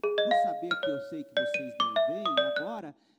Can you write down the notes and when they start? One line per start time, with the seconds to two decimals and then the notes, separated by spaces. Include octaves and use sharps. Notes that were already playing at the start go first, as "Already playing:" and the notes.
0.04 G#4
0.18 D#5
0.31 F5
0.71 F6
0.83 C#5
1.37 D5
1.54 D#7
1.80 D6
1.96 E5
2.26 D#6
2.38 D5
2.56 F#6